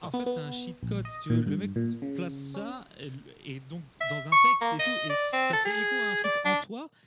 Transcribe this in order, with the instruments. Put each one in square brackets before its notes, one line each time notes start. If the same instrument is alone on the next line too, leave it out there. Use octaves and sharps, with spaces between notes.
[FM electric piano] B3
B3
A#1
D#5
A#2
G2
A#2
C#3
C#4
[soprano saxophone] E5
C#6
A#3
D#5
D5
C4
A4
G#4
D5
D4